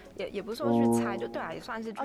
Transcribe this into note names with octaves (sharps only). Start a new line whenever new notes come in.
A#2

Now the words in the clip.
也也不是说去猜，就对啊，也算是去猜。